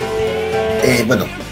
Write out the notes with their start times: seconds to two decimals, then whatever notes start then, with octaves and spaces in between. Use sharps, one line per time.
0.01 G3 A3
0.27 F#3 G#3
0.53 G3 A3
0.79 F#3 G#3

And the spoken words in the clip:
eh, bueno,